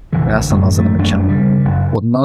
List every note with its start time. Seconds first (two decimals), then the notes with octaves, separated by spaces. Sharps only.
0.13 F1 A#1 D3 E3
0.50 F#2 A2 D#3 G#3
0.76 D#3 A3
0.98 D#1 F#2 A#2 D4
1.29 C#3 G3
1.64 F#1 F2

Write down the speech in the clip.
Ben sana hazırlanırken. Ondan